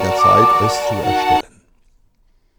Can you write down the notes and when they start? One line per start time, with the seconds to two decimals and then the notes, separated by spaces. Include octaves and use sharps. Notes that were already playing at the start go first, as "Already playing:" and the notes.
Already playing: F#4 A#4 D5 A5
0.19 D6
1.01 D#4 F#4 A#4 F#5 A5